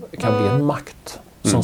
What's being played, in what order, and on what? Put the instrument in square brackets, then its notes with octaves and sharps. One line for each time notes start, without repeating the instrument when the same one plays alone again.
[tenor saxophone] B3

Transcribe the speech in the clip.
kan bli en makt som mm.